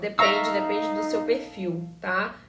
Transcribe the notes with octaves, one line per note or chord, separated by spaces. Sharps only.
D#4 A4 E5 F5 A#5 C#6 E6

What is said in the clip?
Depende, depende do seu perfil, tá?